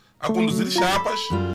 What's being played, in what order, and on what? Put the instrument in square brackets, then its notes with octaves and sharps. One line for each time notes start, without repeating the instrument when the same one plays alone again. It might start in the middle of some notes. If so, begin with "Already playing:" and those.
[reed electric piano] A3
[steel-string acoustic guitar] F#3
[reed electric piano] F4 A#5
[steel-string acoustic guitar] A4 [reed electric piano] B5
[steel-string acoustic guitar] F#2 G3 F4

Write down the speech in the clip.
a conduzir chapas,